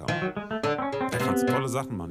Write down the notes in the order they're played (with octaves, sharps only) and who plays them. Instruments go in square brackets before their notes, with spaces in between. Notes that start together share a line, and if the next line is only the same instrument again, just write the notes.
[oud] D#3 [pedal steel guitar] F3
[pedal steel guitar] F#3
G#3
A3
[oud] D3 [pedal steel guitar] D4
[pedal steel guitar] C4
C#4
[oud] C#3
[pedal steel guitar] C4
[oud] B2
[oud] C3 [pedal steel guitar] B3
[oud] C3